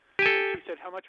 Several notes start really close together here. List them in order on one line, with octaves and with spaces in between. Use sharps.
G4 G#5 A4